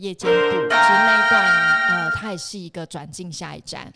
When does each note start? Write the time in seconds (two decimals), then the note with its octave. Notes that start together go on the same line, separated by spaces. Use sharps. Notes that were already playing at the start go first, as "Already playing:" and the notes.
0.22 D3 A#4 C5
0.70 A3 A#3 G5 A#5 F6 A#6